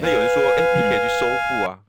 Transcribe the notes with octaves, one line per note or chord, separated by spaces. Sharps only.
B4 F5 G#5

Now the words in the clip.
那有人说，哎，你可以去收复啊。